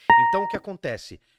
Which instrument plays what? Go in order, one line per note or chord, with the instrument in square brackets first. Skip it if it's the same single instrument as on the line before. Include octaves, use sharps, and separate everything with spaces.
[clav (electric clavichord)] A#5